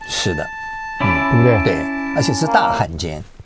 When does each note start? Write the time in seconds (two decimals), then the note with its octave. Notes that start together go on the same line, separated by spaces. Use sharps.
0.01 A5
1.00 C#4 E4 D5
2.46 A#3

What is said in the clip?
是的，嗯，对不对？对，而且是大汉奸。